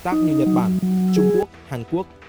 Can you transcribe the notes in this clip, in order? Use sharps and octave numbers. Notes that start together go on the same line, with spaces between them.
D#4
F#3
F#3
G#4